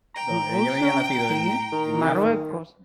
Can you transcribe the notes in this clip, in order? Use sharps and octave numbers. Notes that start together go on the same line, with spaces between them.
G5 A#5
D#3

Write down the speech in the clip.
Donde ella había nacido sí. en, en, Marruecos.